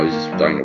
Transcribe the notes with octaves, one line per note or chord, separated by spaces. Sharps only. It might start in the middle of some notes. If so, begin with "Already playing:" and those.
Already playing: D#3
A#3
F#2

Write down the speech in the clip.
was just starting